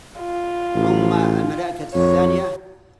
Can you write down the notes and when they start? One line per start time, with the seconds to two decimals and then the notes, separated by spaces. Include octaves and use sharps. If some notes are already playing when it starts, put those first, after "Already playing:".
0.20 F4
0.75 A1
1.95 F2 C#5